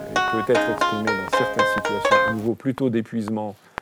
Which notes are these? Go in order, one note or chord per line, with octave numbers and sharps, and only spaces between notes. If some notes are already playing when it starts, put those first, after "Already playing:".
Already playing: C#3 G#3
F#4
C#3 G#3 D#4
F4
A#4
C#3 G#3 C5
C5
A#4
C#5
C#3 G#3 C5